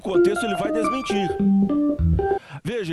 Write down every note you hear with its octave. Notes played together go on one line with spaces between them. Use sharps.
F4
F5
D#4
D6
G4
G3
D4
E2
G4